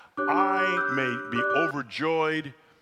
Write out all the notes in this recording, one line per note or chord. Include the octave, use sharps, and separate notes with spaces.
D4 G4 C#5 D6 F#6
B5 D6
D6 F#6
E6 G6
G4 D5 D6 F#6
D6 F#6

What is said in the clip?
I may be overjoyed